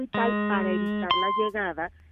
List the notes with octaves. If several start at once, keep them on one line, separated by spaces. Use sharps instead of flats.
G#3
C6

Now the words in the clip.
y tal para evitar la llegada